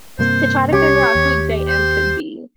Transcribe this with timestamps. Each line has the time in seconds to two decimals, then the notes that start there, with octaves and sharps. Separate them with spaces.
0.19 G2 C3 A#3 C5
0.72 C2 C#4 G4 C#5
1.15 D#2
1.68 C5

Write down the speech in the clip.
to try to figure out who JM could be.